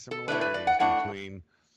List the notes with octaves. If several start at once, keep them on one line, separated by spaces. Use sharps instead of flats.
A4
A2 A3 D4 B4
B4
D5
F#5
A2 A3 D4 F#5